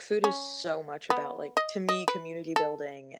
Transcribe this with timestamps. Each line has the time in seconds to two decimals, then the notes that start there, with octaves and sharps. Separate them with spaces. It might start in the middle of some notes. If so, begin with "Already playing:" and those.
0.24 C#4
1.10 B3
1.57 D#5
1.89 D#5
2.08 B4
2.56 A4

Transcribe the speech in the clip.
food is so much about like to me community building